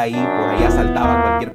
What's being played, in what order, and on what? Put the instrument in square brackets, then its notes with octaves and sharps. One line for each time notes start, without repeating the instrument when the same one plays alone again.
[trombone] F#2 [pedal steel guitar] D4
[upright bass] E1 [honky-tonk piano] F3 E4 [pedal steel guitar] B3
[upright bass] D#2 D3 [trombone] A#3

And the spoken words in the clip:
ahí por allá saltaba a cualquier